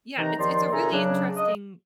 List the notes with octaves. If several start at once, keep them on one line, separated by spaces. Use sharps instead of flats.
C3 D#3 E3 D#4 A#5
D#2 D#3 F3 D5 C6
C#3 E4 A4 A#4 G#5 A#5
C#3 F#3 D4
D#5